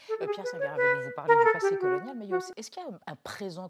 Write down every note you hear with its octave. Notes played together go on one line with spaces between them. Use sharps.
A4
G4
G#4
B4
C#5
B4
A#4
A#4
A4
G4
F#4
F#4